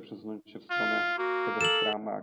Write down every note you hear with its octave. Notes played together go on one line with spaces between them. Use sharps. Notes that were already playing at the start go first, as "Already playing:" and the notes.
F4
A#3 F#4
A4 E7 F#7